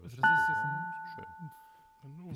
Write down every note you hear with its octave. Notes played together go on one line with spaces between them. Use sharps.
A5 F#6